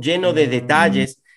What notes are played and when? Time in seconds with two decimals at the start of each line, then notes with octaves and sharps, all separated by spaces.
0.23 B2
0.71 G2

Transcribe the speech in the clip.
lleno de detalles.